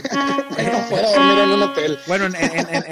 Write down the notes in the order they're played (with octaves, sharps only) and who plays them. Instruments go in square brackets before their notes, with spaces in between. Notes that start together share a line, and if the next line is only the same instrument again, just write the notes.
[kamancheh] C#4
A#3
C#4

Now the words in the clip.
no fuera a dormir en un hotel. Bueno, en, en- en-